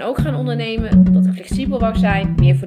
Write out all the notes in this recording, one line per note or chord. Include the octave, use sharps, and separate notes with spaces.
D3
E3
F#3
F#3
G3
G3
G3
F#3
E3
E3
C#3